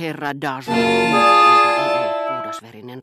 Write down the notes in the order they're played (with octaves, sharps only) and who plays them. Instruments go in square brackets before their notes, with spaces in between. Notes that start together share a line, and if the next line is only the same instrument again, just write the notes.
[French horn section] F#2 C#3 A#3 [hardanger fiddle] F4 A5
[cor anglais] G#4 [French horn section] D5
[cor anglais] E4